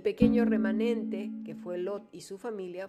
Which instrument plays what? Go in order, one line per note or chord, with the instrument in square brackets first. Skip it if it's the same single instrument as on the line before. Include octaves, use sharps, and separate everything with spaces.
[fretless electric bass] A3 C#4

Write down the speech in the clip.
pequeño remanente, que fue Lot y su familia,